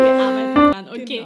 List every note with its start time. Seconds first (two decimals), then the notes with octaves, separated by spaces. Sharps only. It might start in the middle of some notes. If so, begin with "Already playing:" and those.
Already playing: C4
0.56 D4